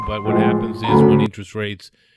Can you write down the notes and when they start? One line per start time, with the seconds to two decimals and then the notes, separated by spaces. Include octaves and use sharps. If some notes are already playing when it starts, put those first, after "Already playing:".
Already playing: C6
0.25 A2 F3 G#3
0.84 A#5
0.88 D2 C#3 F#3 A3 B5